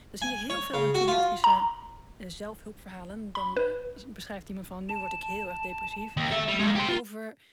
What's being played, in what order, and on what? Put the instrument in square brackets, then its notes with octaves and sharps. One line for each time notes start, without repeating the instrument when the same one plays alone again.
[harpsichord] G#5
C#5
C#3
F#4
F4
[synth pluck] A#5
B5
B4
[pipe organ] A5
[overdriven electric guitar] D#2
A4 E5
G3
G#3 A3
G4 C6
F4